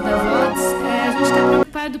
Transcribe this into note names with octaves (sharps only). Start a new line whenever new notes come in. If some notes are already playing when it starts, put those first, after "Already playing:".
Already playing: G#2 F3 G#3 C#4 F#5
D#5
F5
F#5
G#5
B2 F#3 C#4 A#5
A#5
G#5
B2 F#3 C#4 A#5